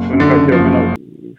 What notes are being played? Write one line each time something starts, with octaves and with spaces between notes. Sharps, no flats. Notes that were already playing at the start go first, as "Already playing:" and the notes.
Already playing: F#1
F#2
D3
C#3
F3
F#1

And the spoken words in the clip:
Muni kannski að minna